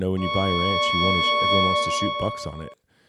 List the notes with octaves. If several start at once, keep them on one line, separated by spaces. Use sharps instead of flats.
D5 C#6